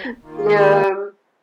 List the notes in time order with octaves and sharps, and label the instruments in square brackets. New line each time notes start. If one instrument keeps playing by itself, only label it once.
[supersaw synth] D#3 A#3 F4
[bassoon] G#3